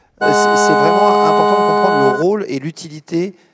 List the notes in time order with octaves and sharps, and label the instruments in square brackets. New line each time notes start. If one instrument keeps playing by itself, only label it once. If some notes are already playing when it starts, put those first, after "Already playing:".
[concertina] G#3 F#5 F#6